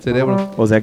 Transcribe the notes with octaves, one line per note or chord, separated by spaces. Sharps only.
B2
C3
G3